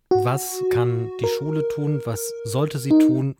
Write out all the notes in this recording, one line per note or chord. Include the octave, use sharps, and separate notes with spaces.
F#4
A#4
D#4